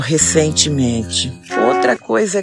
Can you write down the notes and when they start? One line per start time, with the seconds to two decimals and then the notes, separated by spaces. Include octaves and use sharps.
0.21 F2
1.52 C#4 F#4